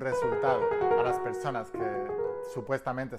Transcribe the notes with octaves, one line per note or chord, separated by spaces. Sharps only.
B4
A#4
G#4
B4
A#4
G#4
F#4
A#4
F#4
F4
F#4
F#4
G#4
A#4
B4